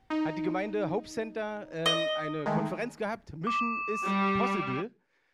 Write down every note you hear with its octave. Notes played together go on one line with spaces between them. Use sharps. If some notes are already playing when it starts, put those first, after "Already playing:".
D#4
D#5
D#3 G#3 A3
D6
G3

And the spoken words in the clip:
Hat die Gemeinde Hope Center ähm, eine Konferenz gehabt. Mission is possible.